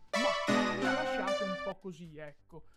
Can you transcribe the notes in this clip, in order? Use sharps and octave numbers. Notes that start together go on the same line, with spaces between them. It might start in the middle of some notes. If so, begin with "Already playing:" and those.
D5 E5 B5 C#6
B2 G#3 D4 D#6 A#6
C4 F#5
D5